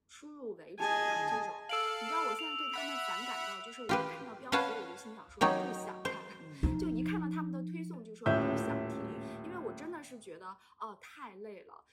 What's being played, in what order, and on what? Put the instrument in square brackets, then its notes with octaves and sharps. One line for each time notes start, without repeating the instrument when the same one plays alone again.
[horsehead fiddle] G#4 D#5 [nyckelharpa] G#5 [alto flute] A5
[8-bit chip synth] A4 F5 [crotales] E6 D7 F#7
[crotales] F7
[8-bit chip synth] E5 F#5 B5
[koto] F4 G4 B4
B4 C#5 F5 F#5 A5
F#3 D#4 G4 C#5
C5
[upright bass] F3 D#4
[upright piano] D#1 A2 C#4 E5 G6